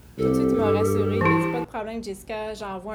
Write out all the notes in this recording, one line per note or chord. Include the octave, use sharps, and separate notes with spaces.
C2 G4 A4
G2
E3 E4 A5